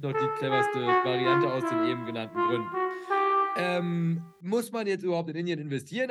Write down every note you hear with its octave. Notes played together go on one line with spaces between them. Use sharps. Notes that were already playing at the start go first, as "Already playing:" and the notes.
A4
G#4
F#4
F4
E4
F4
F#4
G4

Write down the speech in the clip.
noch die cleverste Variante aus den eben genannten Gründen. Ähm, muss man jetzt überhaupt in Indien investieren?